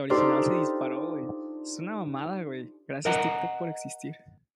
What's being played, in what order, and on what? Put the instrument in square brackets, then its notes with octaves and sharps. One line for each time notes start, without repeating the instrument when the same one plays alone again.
[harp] D4 D#4 F4 G4 A4 C5
[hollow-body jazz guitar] A#4 D#5 F#5 A#5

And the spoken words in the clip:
original se disparó, güey. Es una mamada, güey. Gracias TikTok por existir.